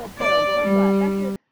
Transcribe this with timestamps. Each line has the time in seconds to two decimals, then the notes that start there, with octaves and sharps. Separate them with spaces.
0.18 D5
0.62 G3